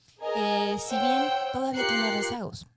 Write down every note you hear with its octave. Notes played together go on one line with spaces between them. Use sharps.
G#4 A#4 D#5 G#5 A#5
C5 C#5 F#5 G5 E6
F4 G4 A#4 F#6 C7 C#7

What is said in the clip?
Eh, si bien todavía tiene rezagos.